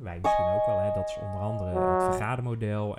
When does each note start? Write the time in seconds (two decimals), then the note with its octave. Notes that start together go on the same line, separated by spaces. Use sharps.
0.24 D#5 G#5 C#6
1.74 F#3